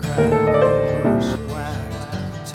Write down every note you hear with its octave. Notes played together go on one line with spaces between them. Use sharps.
D#2 D#3 A3 A#4
A4
D#5
D5
C5
C2 A#2 G3